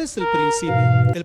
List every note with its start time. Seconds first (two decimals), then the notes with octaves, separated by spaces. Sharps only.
0.20 A#4
0.68 G#2 B2 E3 F5